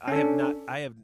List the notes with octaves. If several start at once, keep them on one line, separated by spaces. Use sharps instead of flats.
C#4 D4 A4